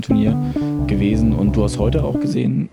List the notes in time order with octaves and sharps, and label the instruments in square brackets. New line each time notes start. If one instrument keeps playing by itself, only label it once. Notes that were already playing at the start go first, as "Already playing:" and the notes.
[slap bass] D2 C4
D3 C4
B3
D2
D4
D3
C2
B2
C2
B2
C2
B2
C2
B2
D4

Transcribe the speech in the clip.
Turnier. gewesen. Und du hast heute auch gesehen,